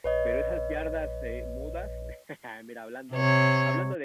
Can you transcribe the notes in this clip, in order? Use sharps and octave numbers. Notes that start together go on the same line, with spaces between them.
A#1 B4 C#5 D#5
C3 C#5